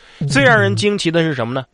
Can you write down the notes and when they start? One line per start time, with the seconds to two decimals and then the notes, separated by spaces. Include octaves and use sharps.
0.21 C#3
0.30 C3
0.39 B2
0.48 C#3
0.57 A2